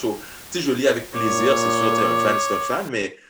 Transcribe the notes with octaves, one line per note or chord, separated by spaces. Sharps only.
A#2 C#5 D6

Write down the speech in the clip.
Tu sais, je lis avec plaisir, c'est sûr, tu es un fan, c'est un fan, mais